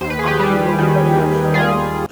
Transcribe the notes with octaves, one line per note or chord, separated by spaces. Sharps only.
D#2 C5
B4
G#4
G4 B4
G3
D#3
D#2
G3 F4 G#4